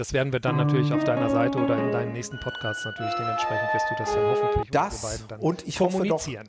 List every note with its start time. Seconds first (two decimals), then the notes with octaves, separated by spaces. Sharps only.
0.48 D3
0.93 D#4
1.17 C#4
1.58 C#4
1.78 G#3
2.34 F#6
2.99 F4 E6
3.37 D#5 A5
4.03 G#3 G#4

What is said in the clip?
Das werden wir dann natürlich auf deiner Seite oder in deinen nächsten Podcasts natürlich dementsprechend wirst du das dann hoffentlich das beiden dann und ich hoffe doch,